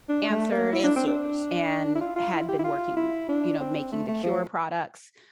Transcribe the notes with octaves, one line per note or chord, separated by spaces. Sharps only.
D4
A3
A#3
E4
D4
C4
D4
E4
F4
F4
E4
G4
E4
F4
E4
D4
C4
A3
A3
F3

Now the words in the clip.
Answers, Answers. and had been working, you know, making the cure products.